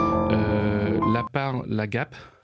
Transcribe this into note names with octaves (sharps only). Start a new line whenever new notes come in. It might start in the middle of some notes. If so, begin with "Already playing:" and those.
Already playing: F1 E3 D6
F1
E3
F1
F1
E3
C6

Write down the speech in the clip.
euh, la part, la gap,